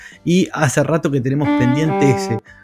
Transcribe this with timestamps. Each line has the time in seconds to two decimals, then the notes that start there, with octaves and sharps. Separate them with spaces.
1.44 D4
1.86 G3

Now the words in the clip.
y hace rato que tenemos pendiente ese